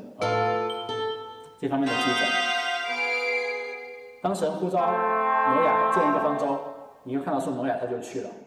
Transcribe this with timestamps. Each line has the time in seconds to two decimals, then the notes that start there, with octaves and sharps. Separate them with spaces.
0.22 A2 F4 A4 B4
0.70 G7
0.89 A4
1.87 C4 F#4 A#4 F5 F#5 D#6 G6 B6
2.87 B3 G#4 C7 D7
4.79 A3 C4